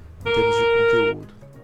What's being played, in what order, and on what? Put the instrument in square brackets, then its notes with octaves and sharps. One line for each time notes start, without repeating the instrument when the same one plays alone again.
[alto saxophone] A#4